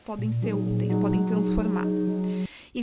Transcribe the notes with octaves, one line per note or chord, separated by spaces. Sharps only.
A#2
F#3 D#4 G#4
A#2
F#3 D#4 G#4
F#3
D#4 G#4
F#3
D#4 G#4
F#3